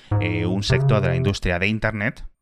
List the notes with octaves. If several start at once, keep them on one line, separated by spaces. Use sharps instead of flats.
G#2
C3
C#3
C3